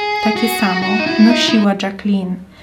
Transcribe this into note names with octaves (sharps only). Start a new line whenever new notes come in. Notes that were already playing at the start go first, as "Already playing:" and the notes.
Already playing: G#4
F#4
F#4
D#4
E4
D#4
E4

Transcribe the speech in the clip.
Takie samo nosiła Jacqueline,